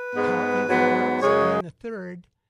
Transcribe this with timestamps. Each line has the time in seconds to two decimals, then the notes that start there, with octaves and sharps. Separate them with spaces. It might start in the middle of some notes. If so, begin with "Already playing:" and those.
Already playing: B4
0.13 G#2 G#3 B3
0.68 G#2 F#3 B3
1.21 F#2 C#3 G#3 C#5